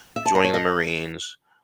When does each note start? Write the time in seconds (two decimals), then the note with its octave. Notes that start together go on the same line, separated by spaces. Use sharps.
0.16 E5
0.26 A5
0.35 D#5
0.44 C#5
0.54 D#5